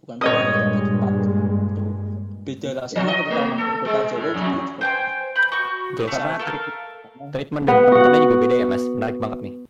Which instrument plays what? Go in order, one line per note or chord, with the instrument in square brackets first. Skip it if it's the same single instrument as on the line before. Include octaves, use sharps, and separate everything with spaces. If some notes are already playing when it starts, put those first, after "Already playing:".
[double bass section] G2 A#2 G#3 [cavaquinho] C#5 D#5 D#6
[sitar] F3
D#5
A3
A4
G#3
A2
F2
[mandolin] C5 G5 G#5
B5 G6
F#4 C#6
A3
A4 A#4 F5
[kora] B3
F#4 F#5